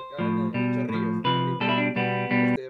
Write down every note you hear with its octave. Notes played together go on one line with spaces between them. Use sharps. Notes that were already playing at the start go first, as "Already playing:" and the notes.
Already playing: C5
A2 F3
B2 G3
A2
F3
C3 F3 B4
B2 G3 A4
E4
D4
B2 G3 B3
B2 G3